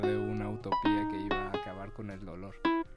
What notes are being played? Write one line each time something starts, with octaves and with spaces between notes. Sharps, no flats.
F#4
B5
D#4
F#4
G#4
E4